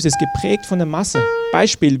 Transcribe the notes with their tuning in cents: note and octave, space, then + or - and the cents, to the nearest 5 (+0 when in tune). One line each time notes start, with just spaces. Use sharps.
G5 +30
A#4 -15